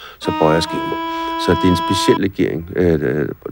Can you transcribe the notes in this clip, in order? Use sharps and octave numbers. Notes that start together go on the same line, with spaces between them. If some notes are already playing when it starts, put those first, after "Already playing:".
D#4
E4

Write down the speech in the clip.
så bøjer skeen. Så det er en speciel legering, øh,